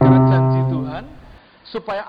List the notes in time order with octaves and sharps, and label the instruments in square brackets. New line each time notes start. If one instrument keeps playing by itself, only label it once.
[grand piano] C3